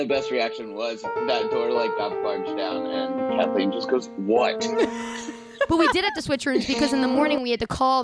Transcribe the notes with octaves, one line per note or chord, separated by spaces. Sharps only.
A4
A#4
A4
A4
A4
A4
A#4
A4
G4
A4
D#4
C4
C4
C4
A#3
A#3
A3
A#3
A#3
C4
D#4
D4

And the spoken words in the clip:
the best reaction was that door like got barged down, and Kathleen just goes, "What?" but we did have to switch rooms because in the morning we had to call